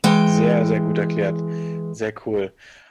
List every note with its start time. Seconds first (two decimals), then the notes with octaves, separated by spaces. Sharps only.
0.04 E3 G#3 G5